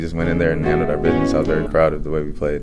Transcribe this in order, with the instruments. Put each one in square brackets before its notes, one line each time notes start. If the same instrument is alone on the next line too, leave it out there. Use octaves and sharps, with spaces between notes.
[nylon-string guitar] D3 G#3 C#4
[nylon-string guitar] B2 G#3 D4 F#4 [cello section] A3
[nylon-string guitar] G#2 E3 B3 F#4 [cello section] C#4
[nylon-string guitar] E3 G#3 D4 A4 C#5